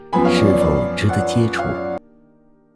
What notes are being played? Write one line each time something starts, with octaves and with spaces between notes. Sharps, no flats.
F#2 F3 B3 G#5 B5
C#5 F5
D5
D5
D5
D5 F#5
C#5 F5
D5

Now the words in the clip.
是否值得接触？